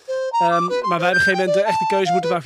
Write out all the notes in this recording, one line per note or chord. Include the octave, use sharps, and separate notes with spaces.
C5
A#5
D6
B4
C6
C5
G6
G5
D5
A5
F5
B4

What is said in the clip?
Ehm, maar wij hebben op een gegeven moment echt de keuze moeten maken.